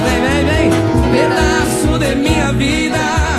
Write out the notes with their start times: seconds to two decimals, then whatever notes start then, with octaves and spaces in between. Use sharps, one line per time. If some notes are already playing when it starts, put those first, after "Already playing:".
Already playing: E3 B3 A#4
0.42 B2 A#3 G#4
0.57 E4
0.73 G#4
0.87 A#4
1.03 B2 F#3 A#3 B4
1.13 A#4
1.24 B4
1.63 B2 G#3 B3
2.24 E3 G#3 B3 A#4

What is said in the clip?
Vem, vem, vem, pedaço de minha vida.